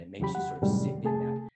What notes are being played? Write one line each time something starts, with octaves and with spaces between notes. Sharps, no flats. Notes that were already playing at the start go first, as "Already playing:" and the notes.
E2 C#3 F#3 G4 B5
F#5
F#2 A2 C3 D#3 G3 G#3
C3 A3 G#4 A5